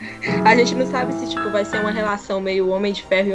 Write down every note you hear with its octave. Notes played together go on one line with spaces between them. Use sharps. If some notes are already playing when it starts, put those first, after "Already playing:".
Already playing: A2
F#2 C#3 E3
A2 E3
E6 G#6
F#2 E3 F#6 A6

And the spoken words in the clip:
a gente não sabe se tipo vai ser uma relação meio Homem de Ferro e